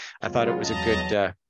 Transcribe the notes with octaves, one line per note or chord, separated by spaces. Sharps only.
C#3 F#3 G#3 B3 F4
E2 F#3 D#5 A5 A#5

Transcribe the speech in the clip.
i thought it was a good uh,